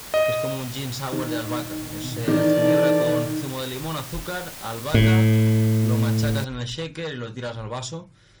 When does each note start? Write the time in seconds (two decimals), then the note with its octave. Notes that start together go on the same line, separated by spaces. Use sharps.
0.14 D#5
1.12 D#3
2.28 D#3 E3 A4 D5
4.94 A2